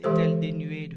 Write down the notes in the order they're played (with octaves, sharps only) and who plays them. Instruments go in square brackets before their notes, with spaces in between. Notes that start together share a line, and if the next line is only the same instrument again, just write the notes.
[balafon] E3 G#3 G4 A4 C5